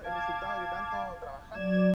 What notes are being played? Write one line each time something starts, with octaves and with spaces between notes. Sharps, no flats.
F5 A5 D6 G#6
F#3 D5 G#6 E7